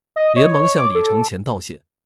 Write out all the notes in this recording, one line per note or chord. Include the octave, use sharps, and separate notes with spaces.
D#5
C#5
C#5
D6
A4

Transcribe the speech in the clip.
连忙向李承前道谢，